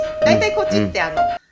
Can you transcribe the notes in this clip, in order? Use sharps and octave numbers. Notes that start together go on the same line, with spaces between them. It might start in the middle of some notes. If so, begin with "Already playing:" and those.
Already playing: D#5
D#5
F5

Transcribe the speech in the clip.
大体こっちってあの、